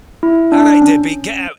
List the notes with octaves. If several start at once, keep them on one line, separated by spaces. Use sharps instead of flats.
E4
D4
C#4